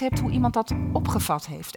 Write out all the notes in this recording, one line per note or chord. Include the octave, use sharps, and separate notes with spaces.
G#1 C#2 B2 D4
D1 F2 B3 D4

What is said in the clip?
hebt, hoe iemand dat opgevat heeft.